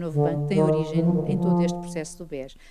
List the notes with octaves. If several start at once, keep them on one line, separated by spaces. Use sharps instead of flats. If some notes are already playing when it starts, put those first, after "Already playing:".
D3
D#3
E3
F3
D#3
D3
F3